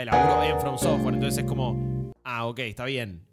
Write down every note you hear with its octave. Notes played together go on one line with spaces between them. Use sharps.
D#2 D4 G#4 A#4 B4 F#5
C2 A3 D4 F4 G4 C#5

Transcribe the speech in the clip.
de laburo en From Software. Entonces es como, ah, ok, está bien.